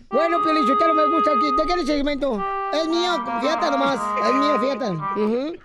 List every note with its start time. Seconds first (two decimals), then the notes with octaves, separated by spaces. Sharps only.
0.11 G4
0.28 G#4
2.38 G4
2.91 A#3
3.08 G3
3.26 A#3
3.43 C4
3.51 A#3
3.59 G#3
3.66 A#3
3.96 G#3
5.00 G3